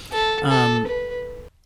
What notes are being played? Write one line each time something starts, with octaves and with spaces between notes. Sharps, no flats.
A4
A4
B4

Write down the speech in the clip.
Um,